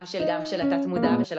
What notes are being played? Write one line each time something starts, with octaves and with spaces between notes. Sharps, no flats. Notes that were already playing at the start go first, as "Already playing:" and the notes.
D#4
C#4
A#3
A#2 G#3 B3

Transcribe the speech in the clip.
של גם של התת מודע ושל